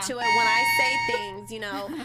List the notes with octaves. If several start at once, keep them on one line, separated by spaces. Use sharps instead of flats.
A#5 C#7